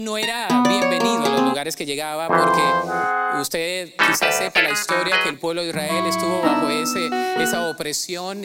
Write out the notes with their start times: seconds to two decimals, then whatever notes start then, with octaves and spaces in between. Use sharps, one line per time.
0.23 A#5
0.50 B3
0.65 D5
0.82 C#5
1.00 A#3
1.25 G#4
1.37 C4
2.29 F2 E3 A#3 E4 C5
2.87 C4 G#4 F#5
3.99 E3 G3 A3 C#4 D#4 A4
4.22 D2 G3 G4 B4 A5
4.55 E4 F4 A4 B4 C#5 D5
4.68 G#3 G#4
4.89 E3 D#4
5.12 F#3 G#4 B4 D#5
5.73 G2 E3 F#3
5.89 G#2 F#3 E4 C#6
6.43 B3 D4 D#4 A#5 E6
7.12 F#4
7.36 A#3 G#4 A#4 F#6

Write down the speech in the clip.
no era bienvenido a los lugares que llegaba porque usted quizás sepa la historia que el pueblo de Israel estuvo bajo ese, esa opresión